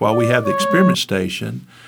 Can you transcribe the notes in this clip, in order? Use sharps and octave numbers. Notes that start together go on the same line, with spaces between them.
D5
C#5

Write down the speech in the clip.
While we have the experiment station